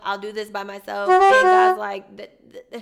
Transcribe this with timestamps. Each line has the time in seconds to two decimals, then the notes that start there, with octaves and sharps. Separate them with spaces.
1.08 F#4
1.20 G4
1.31 C5
1.43 F#4